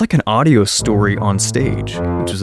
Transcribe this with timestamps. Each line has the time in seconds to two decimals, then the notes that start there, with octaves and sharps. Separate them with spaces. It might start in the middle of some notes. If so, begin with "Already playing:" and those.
0.78 A1
1.10 A2
1.59 G#1
1.93 F2